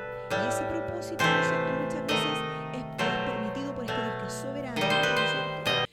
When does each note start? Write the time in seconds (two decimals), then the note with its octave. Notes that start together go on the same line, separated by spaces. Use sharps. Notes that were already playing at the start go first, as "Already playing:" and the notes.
Already playing: B2 G3 A4 B4
0.30 A2 G3
1.19 C3 E3 A3 C5
2.09 D#3 A3 D#5
2.98 B2 F#3 A3 C5
3.88 B2 A3
4.76 D#3 G3 D#5
4.90 C5
5.03 B4
5.16 C5
5.66 B2 G3 D#5